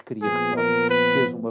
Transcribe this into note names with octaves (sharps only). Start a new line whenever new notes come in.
A#2 F3 B3 G#4
A#4
B4